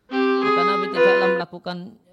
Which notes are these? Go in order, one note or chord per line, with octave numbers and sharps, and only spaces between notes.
C4 G4
G#4
F4 B4